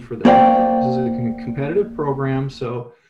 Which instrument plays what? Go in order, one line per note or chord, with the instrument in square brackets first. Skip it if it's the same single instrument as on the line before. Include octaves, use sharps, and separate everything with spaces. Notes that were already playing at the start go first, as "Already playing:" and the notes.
[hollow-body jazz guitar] A#3 F#4 C5 D5 F5 G5